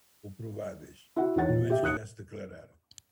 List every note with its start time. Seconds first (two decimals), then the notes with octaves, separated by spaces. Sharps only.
1.16 E4 F#4 F#5
1.36 E2 D#3 C#5 F#5 A6
1.49 A#2
1.70 G4 E5
1.83 D#2 D#6 F#6 C#7